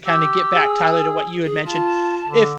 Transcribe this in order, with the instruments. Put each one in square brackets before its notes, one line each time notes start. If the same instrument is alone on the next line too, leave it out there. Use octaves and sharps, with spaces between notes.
[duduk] G4 [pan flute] E6
[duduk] G#4
[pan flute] G#4
[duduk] F4 [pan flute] A5
[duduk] D3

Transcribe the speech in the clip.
kind of get back, Tyler, to what you had mentioned, if